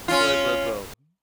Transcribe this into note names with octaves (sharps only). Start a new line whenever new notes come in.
C#4 F4